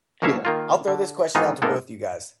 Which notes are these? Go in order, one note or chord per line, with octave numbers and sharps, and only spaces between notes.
F#2 B2 A#3 C#5 E5 F5
D#3 A#3 F4
D3
G#2 D#3 E3 B3 D#4 F4
G#2 C3 A#3 B3 A4 A#4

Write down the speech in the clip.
Yeah. I'll throw this question out to both you guys.